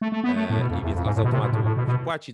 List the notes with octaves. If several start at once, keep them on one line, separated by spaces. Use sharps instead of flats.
A3
A3
B3
A3
A2
B2
F2
E2
F2
G#2
A2
B2
C3
B2
A2
A2
B2
B2